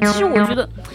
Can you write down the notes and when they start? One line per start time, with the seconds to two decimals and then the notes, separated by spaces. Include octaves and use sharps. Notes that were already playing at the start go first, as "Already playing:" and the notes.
0.02 G#3
0.35 G#3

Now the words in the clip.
其实我觉得，